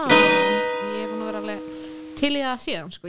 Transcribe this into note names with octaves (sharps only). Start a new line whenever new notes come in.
D#4 B4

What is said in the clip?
epist ég er búin að vera alveg til í það síðan sko.